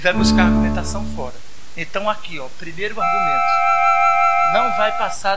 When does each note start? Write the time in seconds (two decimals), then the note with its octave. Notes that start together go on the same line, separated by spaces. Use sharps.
0.12 D2 A3
2.99 F5 G5 E6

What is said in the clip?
vai buscar argumentação fora. Então, aqui, ó, primeiro argumento. Não vai passar